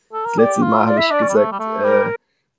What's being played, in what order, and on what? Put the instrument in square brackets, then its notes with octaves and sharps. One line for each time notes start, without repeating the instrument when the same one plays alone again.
[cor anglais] A4
A#4
[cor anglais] G4 [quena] D5
[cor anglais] F4
[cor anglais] F4 [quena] D5
[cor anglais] E4 [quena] E5
[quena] E5
[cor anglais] D4 [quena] D5
[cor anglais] C#4
G3
A3
G3
A3
[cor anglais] G3 [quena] A#4